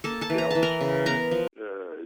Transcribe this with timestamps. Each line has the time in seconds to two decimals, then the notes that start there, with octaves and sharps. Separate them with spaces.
0.04 A#3 A4 A5
0.21 A4 A5
0.30 E3
0.38 A#5
0.51 E3 A5
0.63 A#4 A#5
0.81 C#3
1.06 B3 A#4 A#5
1.31 F3